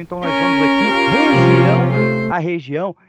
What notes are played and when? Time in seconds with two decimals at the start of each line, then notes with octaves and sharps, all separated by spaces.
0.24 C#4 A#4
0.85 C#4 F4 G4
1.32 C3 F3
1.91 A3 C5